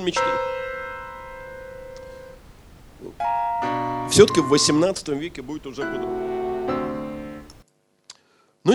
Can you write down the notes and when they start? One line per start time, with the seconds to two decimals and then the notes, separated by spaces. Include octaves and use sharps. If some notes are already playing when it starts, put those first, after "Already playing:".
0.16 B4 C5 A#5 E6
3.20 F5 G#5 A#5
3.62 B2 D4
4.30 C6
5.81 C3 A3 E4 F#4 F#6
6.68 D2 C4 E6